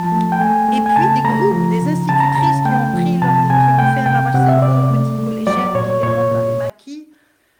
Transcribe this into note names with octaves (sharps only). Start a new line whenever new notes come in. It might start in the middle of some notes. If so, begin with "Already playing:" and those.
Already playing: F3 A5
A3
G5
A3 G#5
A3
G#5
C#3 A5
A3 A#5
F3
C#3
C#3 A5
A#5
A5
C#3
A3 G5
F3
C3 A5
C3 G#5
A3 G5
C3 G5
C3 F#5
E5
C3 D5
D5
A3
A3
F#3 D5
A#2 C#5
A#2 C#5
A#2